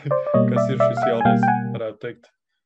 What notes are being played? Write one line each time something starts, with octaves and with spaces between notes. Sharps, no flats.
C5 D5
D5
B2 G3 A#3 C#5 D#5
D5 E5
D5 E5
F5
E5 F#5
G#5
B2 G3 A#3 F5 G5
G5
F#5 G#5